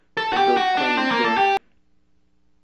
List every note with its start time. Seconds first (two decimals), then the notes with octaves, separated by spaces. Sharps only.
0.17 A4
0.33 F#4
0.37 G4
0.57 F#4
0.77 D4
0.97 C4
1.11 A#3
1.24 A4
1.37 G4